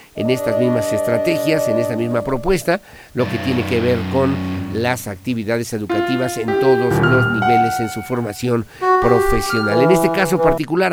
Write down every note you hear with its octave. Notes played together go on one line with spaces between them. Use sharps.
G2 D4 D5 D#5
F#2 D5
F4
G4
D#1
F6
F#5
F#4
G4
F6
E3
E3